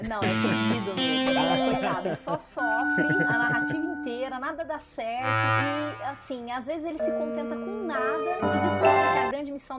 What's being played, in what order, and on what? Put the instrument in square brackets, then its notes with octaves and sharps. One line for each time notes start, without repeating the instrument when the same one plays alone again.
[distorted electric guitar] A2
C4
[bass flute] D4 [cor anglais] F#5
[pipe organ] A2
[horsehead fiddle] A#3 [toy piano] D#5
[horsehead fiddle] A4 D#5 [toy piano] E5
[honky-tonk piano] G2 [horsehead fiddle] G#3 F#5
[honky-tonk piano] G4 E5 E7 [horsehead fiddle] C5 A5 [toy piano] F5 G5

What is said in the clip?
Não, é fudido mesmo. Assim, coitado, ele só sofre a narrativa inteira, nada dá certo. E, assim, às vezes ele se contenta com nada e descobre que a grande missão